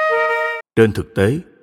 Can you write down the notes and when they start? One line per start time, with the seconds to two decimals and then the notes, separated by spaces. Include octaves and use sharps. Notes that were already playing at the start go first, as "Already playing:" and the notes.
Already playing: D#5
0.10 A#4
0.29 A#4